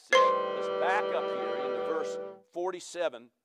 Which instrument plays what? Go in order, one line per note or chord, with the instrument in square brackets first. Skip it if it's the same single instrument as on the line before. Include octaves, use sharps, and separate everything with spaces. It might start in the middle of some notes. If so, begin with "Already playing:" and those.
[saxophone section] A2 D#3 G3 [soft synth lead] B4 [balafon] C5 [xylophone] C6 C7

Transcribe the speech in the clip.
said, let's back up here into verse 47.